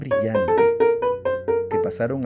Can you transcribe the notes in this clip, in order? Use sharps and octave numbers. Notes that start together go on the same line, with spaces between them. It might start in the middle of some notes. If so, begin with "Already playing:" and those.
C#5
C5
A4
A#4
A#4
B4
C5
A#4
A4